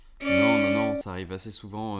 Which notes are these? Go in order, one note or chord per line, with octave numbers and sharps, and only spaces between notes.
C#4 D5